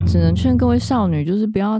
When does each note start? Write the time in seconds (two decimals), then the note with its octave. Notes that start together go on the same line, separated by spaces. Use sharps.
0.01 F1 F2 A2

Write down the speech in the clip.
只能劝各位少女，就是不要。